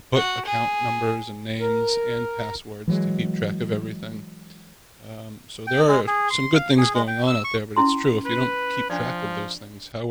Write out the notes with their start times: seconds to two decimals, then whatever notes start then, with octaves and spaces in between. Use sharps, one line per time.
0.16 F#4
0.45 G#4
1.61 A#4
2.88 E3 F#3 G#3
5.67 G5
5.88 G#3
6.07 G#4
6.30 C6
6.54 F5
6.78 G#4
6.94 G#3
7.07 G5
7.27 E6
7.44 C#6
7.76 C#4 E4 C6
8.25 B4
8.90 F3 D4 D5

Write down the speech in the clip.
put account numbers and names and passwords to keep track of everything. Um, so there are some good things going on out there, but it's true if you don't keep track of those things, how